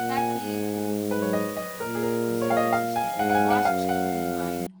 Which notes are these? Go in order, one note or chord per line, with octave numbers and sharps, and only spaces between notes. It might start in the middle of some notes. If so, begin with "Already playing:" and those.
Already playing: A#2 F#5
G#5
G#2
B4
C#5
D#5
D#5
A#2 A#4
G#4
A#4
C#5
F5
D#5
F5
G#5
G#2 F#5
F#5
G#5
F#5
F#2 F5
F#5
F2